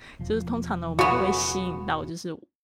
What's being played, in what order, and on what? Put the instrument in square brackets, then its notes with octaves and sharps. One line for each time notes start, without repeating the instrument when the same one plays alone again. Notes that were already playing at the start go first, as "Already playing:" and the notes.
[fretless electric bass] E1 F3
[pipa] C#3 B3 [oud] F#4